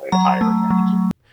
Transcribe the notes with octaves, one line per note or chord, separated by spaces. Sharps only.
F#3 A#5
A3
F#3